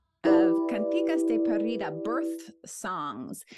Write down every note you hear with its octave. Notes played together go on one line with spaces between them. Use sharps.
E4 G4 B4 D5